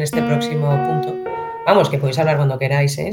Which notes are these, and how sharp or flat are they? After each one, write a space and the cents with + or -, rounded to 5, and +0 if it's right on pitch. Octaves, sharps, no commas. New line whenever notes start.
A#3 +15
F#4 +5
A#4 -35